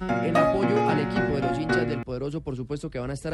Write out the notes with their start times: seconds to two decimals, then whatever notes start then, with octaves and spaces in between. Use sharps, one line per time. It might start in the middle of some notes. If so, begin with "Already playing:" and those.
Already playing: F#3
0.09 A#2 F5
0.35 C#4 D#5
0.63 A#2
0.76 G#4
0.89 F#3
1.16 A#2 F#4
1.42 C#4 F4
1.69 A#2 F#4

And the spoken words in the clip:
en apoyo al equipo de los hinchas del Poderoso, por supuesto que van a estar